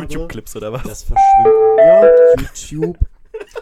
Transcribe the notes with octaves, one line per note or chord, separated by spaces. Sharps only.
G5
A4
E5
B4